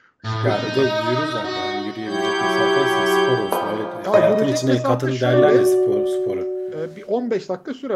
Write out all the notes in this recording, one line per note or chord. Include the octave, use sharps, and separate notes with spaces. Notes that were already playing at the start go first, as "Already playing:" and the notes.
A2
D#4
F#4
F#3 E4 G4 C#5 G6
F3
D#5
F#4 D5